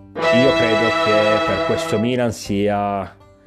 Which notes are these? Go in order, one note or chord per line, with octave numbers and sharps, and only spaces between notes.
E3 E5